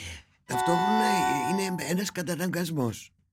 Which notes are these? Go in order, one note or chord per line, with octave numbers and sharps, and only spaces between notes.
F#4 A5 B5